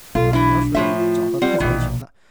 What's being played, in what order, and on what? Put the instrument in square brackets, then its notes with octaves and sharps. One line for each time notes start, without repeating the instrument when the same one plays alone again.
[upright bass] B1 [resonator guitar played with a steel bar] F4 [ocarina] A4
[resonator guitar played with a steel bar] E3 E4 [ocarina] D4
[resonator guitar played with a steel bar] A2 F3 E5 [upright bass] A3
[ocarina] F4
[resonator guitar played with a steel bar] G3 C4 F#5
[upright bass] A#1 B2 [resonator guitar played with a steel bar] D#3 E3